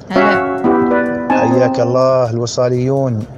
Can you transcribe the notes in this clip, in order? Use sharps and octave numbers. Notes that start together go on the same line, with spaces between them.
C#4 F#4 C#5 E5 F5
B3 E4 G4
B4 D5
C4 D#4 G#5 A5
C4